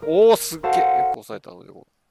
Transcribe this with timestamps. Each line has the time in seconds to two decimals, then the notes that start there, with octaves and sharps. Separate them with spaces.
0.02 A#4
0.63 F#4 A4 C5 F5 F#5 A5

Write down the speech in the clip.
おお、すっげえ。よく抑えたので。